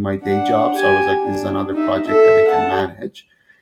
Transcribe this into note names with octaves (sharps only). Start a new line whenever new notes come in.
D4 F#5
G4 G#5
D4
D#4 E5
A4 E5
F#5 A5